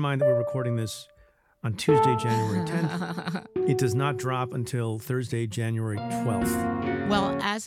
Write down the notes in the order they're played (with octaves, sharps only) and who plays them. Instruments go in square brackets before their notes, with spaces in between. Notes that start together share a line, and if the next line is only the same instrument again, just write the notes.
[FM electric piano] D5
[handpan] A4
F#4
[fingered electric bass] B2 [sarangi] A#3 [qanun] F5
[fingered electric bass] E2 G2 D3 [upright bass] F3 D#4 [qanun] C4 F4 F#4
[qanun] C#3 F#4
[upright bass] F3 A#3 [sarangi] C#4